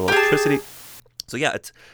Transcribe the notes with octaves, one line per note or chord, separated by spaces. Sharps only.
G4 G#4 A5